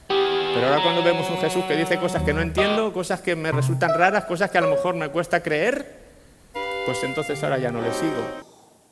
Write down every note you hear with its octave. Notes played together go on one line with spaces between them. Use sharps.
B3 G4 G#4
F#3 A#5
D#2
A#2 G4 D#5
C3
E5
C#5
D4 G4 B4 F5
D3 G4
G3 C4 D#4 F#4 C#5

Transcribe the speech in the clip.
Pero ahora cuando vemos un Jesús que dice cosas que no entiendo, cosas que me resultan raras, cosas que a lo mejor me cuesta creer, pues entonces ahora ya no le sigo.